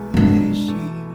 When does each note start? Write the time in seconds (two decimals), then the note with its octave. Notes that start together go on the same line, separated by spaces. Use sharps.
0.14 G#3 D4